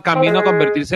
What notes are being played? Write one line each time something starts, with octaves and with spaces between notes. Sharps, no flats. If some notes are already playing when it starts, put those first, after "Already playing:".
C4
G#3
G#3